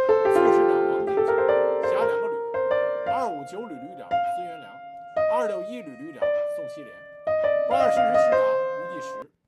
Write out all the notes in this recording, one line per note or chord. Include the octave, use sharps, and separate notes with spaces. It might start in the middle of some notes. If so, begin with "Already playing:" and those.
Already playing: C5
A4
G4
F4
G4
G4
A4
A#4
C5
D5
C5
A#4
C5
D5
F5
F5
D#5
D5
D#5
D5
F5
D#5
F5
D#5
C5